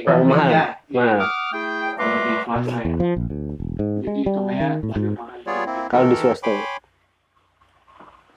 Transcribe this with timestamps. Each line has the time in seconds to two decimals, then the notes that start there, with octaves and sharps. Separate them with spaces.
0.07 E3 F3
1.19 F#5 D6 D#6 F6
1.53 A3 E4 G#4 G5
1.99 G3 A3 B4 A#5 C6 D6
2.56 B2
2.85 E2
3.00 F3
3.17 A#1
3.30 D2
3.60 E1
3.79 G#2
4.07 G#3
4.26 G3
4.60 D#3
4.83 A2
4.96 G#2
5.47 G3 B3 F4 G#4 C#5 D5
5.66 A#3 C4 E4
5.93 D#3 E3 A4 A#4
6.43 C#5 G5 G#5 B5 C6 D6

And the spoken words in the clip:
gitu. mahal Iya. nah kalau di swasta ya. Jadi hitungannya agak mahal sih. Kalau di swasta ya?